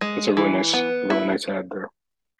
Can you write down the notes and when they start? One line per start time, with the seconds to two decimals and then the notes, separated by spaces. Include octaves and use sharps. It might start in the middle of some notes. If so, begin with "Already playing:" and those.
0.01 G#3
0.37 E3
0.73 B3
1.10 E4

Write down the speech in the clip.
That's a really nice, really nice ad there.